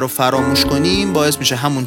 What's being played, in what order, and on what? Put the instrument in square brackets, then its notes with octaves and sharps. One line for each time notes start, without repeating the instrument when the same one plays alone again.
[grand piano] F2 [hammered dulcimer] C#3 F4 [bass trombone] C#4 [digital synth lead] A4